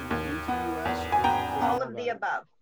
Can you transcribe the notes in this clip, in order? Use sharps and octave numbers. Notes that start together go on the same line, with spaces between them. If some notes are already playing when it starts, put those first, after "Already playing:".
Already playing: D#2
D#2
B3
E2
G#5
B3 G5 A#5
B3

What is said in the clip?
and then into the U.S. or what? all of the above.